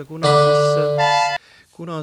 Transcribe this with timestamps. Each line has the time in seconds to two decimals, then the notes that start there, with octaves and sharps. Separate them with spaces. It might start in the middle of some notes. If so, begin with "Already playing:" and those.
0.23 D3 D4 B5
0.98 F5 A5 B5